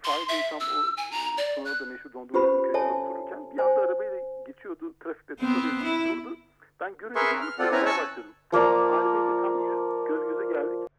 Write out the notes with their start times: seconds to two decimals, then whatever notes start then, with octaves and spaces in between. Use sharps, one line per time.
0.04 C6
0.29 E5
0.60 E6
0.97 G#5
1.11 A#5
1.37 D5
1.65 F#6
2.34 C#4 F4 G4 B4 C5 B5
2.74 A4 C#5 E5 G#5 A5
3.58 C5 G#5
5.40 B3 C4
5.83 E4
7.15 G#4 A#4 B4 E5 C6 C#6
7.41 F6
7.59 C4 F4 A4 D5 F#5
7.72 C4 C#4 E4 B4 G#5 A#5
7.86 G#5 A5 C#6 E6 F#6
8.52 F3 A#3 D5 A#5